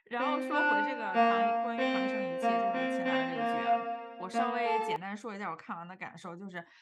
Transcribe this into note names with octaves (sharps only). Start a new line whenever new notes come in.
C4
D4
A#3
C4
A#3
C4
C4
A#3
A#3
A4